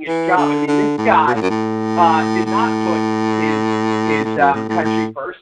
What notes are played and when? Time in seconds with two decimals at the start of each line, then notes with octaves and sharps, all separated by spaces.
0.07 E3
0.37 D3
0.67 D3
0.98 A2
1.27 B2
1.35 A2
1.42 F#2
1.50 A2
2.45 A2
4.24 A2
4.39 F#2
4.54 A2
4.69 A2
4.84 A2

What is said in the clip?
his job. I mean, this guy uh, did not put his his um, country first.